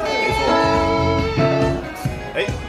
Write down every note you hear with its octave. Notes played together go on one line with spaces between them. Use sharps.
A4
C#4 E4
C#3 F3 E5